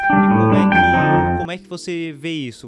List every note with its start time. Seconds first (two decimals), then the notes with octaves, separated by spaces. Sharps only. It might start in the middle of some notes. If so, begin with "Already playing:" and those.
Already playing: G5
0.10 G3 D4
0.31 A2
0.51 G3 D4
0.72 F2 G5
0.93 D3 F3 C4 D#4
1.14 F2